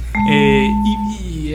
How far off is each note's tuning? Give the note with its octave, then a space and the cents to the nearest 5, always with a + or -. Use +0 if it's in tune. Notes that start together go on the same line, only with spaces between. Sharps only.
G#3 +0 A5 +20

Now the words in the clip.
É, e, e